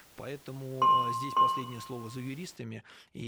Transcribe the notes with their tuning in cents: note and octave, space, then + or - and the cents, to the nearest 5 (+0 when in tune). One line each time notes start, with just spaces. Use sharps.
C6 +15
C6 +25